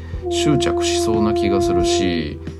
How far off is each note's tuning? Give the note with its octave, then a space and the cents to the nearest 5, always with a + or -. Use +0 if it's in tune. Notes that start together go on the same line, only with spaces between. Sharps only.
F4 -20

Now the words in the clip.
執着しそうな気がするし